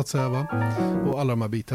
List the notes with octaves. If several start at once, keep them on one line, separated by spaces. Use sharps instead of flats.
D5 A#5
A5 G#6
A2 B3 G5 G#5 C#6 F6
D5 A#5 A6 A#6
F#3 D4 E4 F#4 D#5 F#5
A#1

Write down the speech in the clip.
att säga. Va? Och alla de här bitarna.